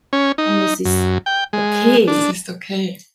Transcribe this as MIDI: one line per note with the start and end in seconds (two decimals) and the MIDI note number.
0.13 0.32 61
0.38 0.74 63
0.85 1.18 42
1.26 1.44 79
1.53 1.97 56
2.08 2.31 62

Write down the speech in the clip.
Und es ist okay. Es ist okay.